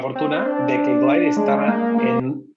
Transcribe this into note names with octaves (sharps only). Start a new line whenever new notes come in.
C4
D4
G#3
A#3
A#3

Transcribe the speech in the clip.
fortuna de que Glide estaba en,